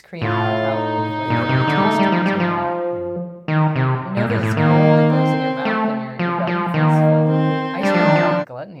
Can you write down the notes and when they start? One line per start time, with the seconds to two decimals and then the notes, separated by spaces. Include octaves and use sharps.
0.22 A2 F4
0.76 D#4
1.30 A#2
1.49 C3
1.68 D3
1.77 G3
1.85 A3
1.99 G3
2.12 F3
2.26 G3
2.40 F3
3.48 D#3
3.76 C3
4.17 A#2
4.30 A2
4.43 A2
4.57 D#3 A#3
5.12 C4
5.65 A3
6.19 F3
6.47 F3
6.74 D#3 A#3
7.28 C4
7.83 G3 D4
7.94 F3
8.05 D#3
8.16 F3